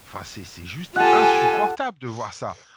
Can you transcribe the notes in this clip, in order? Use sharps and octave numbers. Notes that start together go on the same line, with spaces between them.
F4 G4 A4 F#5 G#5 A5